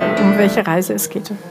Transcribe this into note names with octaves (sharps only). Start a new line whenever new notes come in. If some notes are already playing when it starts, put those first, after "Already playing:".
Already playing: C3 F3 A3
D4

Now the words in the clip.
um welche Reise es geht.